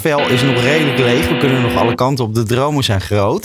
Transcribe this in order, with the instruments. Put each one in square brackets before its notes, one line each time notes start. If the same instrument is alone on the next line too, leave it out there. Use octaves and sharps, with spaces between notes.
[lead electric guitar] F3 B3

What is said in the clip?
vel is nog redelijk leeg. We kunnen nog alle kanten op. De dromen zijn groot.